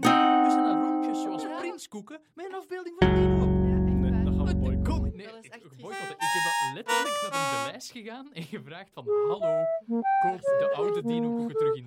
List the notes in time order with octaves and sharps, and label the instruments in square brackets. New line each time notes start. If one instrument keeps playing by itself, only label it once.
[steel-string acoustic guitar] C4 D#4 F#5
[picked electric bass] F#1 C#2 F#3
[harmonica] G4
G#5 A#5
A#3 B4 A#5
D5
C#4
[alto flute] G#4
E5
A#3
G5
C#5
G#4
A#3
A4